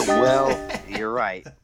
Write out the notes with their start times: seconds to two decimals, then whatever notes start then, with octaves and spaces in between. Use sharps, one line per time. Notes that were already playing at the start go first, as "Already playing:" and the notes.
0.07 D4 G4 D#5 G5 D#6 A6